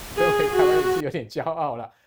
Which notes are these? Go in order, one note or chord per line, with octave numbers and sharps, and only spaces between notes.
G#4
F#4